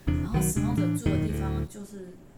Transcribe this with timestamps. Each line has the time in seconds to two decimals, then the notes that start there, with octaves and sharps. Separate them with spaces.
0.07 D#1 E2 C3 D4
0.32 B1 D#3 F#3
0.56 D#1 C3 G#3 D4
0.77 A2 E3 D4
1.06 E1 F#2 A#2 D#3
1.29 D2 A2